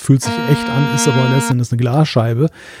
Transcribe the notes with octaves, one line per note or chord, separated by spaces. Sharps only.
A#3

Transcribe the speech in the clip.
fühlt sich echt an, ist aber letztendlich eine Glasscheibe